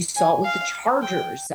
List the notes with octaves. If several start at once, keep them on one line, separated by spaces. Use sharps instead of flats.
G#5
F5
G5